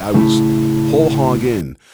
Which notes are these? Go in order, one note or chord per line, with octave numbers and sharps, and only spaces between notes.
A2 C#3 A3 E4